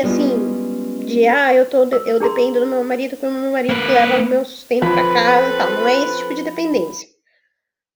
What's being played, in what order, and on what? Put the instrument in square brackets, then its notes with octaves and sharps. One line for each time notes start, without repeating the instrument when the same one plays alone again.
[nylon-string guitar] G3 G#3 B3 C#4 E4 F4
[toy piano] E6
D4 G#4 A#5 C6
[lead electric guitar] A#3 B4
[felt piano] F3 [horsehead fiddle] C4 A4 [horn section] B4 [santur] B5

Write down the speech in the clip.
assim de ah, eu tô eu dependo do meu marido, porque o meu marido que leva o meu sustento para casa, tal. Não é esse tipo de dependência.